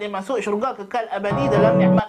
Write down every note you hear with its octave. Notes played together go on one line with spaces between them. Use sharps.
E1 C2 C#3 D#6
D3 F#3 A3 B3 E4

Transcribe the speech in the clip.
dia masuk syurga kekal abadi dalam nikmat